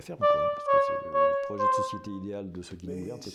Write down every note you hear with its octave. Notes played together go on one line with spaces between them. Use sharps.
D5
C#5
C#5
C5